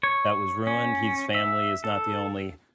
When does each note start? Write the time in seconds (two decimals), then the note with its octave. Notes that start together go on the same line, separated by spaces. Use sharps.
0.03 C#5
0.67 C#4
1.35 E5
1.84 A4